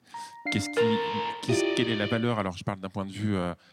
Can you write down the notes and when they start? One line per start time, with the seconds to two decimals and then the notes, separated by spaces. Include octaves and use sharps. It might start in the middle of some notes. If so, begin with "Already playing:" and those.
0.14 A#5
0.46 D4 F5 C7
0.77 A2 A#4 A#5 A6
1.49 E4 F4 G4 D5 D#5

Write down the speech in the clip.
Qu'est-ce qui, qu'est-ce, quelle est la valeur? Alors, je parle d'un point de vue euh,